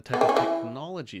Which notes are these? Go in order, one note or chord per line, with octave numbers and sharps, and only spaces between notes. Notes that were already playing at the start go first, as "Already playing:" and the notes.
B3
D#3
C#4
E3